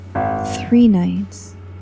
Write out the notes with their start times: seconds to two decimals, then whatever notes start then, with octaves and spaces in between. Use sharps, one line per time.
0.15 G#1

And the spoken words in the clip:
three nights,